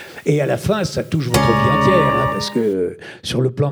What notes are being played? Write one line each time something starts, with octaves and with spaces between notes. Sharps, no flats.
C#2 C3 G#3 C#4 D5 A#5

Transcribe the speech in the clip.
Et à la fin, ça touche votre vie entière, hein, parce que sur le plan